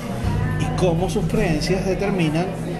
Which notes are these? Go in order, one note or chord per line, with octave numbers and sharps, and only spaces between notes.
G1 D#3